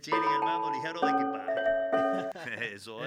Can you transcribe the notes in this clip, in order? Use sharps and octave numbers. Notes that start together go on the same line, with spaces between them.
E4 A4 C#5 B5
B5
A5
C#4 A4 C#5
E5
C#5
E5
C#4 A4 C#5 E5